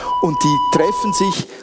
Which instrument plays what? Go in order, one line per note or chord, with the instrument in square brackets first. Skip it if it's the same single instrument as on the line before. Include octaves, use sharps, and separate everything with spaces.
[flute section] B5
G#5
B5